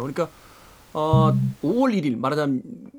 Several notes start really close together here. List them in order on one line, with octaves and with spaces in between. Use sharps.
C3 G3 G#3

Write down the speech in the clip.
그러니까 어 5월 1일 말하자면